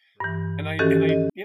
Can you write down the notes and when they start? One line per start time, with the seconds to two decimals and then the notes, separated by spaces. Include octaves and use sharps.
0.20 G2 E3
0.79 D#3 E3 C#4 F#4 G4 A4
1.09 D#5